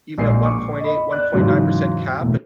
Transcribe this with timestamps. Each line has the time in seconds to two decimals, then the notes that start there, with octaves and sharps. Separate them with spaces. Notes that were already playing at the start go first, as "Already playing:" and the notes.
0.18 A#1 A#2 G#3 C7
0.45 C#6 D6
0.80 D#5 B5
1.12 D5 F#6
1.34 E2 G#2 C#3 F#3
2.20 E1 A2